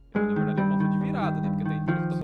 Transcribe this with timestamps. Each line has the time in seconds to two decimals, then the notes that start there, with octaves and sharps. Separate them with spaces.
0.15 G2 G#3
0.36 D#3
0.58 G2 G3
0.80 D#3
1.01 G2
1.22 D#3
1.44 G2
1.65 D#3
1.88 D#3 F3